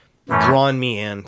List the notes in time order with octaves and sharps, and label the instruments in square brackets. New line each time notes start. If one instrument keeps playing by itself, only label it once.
[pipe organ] F#2 E3 A3 C#4